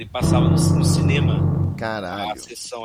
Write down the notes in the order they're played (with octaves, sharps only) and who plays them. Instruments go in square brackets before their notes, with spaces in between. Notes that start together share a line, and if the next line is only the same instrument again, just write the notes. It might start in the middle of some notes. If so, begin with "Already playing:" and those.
[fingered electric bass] F#1 G2 E3